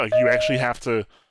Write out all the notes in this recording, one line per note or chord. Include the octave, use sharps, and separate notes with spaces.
D#5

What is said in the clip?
Like you actually have to.